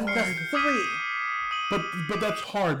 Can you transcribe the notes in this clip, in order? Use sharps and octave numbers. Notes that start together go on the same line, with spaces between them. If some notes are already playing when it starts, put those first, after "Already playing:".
F6 C7 C#7
G6
D6 D#6 F6 G#6 B6 D#7
D#6 D#7 F#7
D6